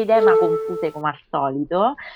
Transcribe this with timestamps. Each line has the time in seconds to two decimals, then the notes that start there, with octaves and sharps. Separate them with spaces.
0.15 A4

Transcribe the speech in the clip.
idee ma confuse come al solito.